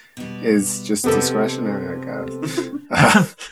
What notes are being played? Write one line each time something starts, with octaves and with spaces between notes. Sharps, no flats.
B2 G3
C3 F3 G#3 B3 G4 A4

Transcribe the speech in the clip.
is just discretionary, I guess.